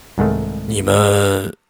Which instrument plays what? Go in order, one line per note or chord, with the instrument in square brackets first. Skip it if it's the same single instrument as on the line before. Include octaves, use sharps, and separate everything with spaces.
[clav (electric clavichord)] C2 G#2 D#3 A3